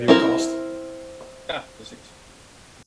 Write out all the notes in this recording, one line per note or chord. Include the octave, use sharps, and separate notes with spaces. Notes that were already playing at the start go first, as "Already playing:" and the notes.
C4 E4 A#4